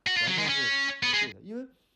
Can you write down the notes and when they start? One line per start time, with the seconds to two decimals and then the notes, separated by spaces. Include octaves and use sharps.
0.07 F#4
0.17 F4
0.28 F#3
0.38 G#3
0.44 B3
0.49 C#4
1.03 B3
1.13 G#3